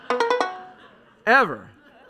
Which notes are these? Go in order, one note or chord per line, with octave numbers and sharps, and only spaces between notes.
B3
A#4
B4
F#4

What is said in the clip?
Ever.